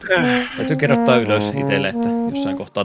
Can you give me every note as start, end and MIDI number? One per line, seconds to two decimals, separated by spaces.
0.18 0.41 59
0.53 0.78 60
0.85 1.17 58
1.23 1.48 44
1.53 1.82 49
1.92 2.26 58
2.31 2.55 61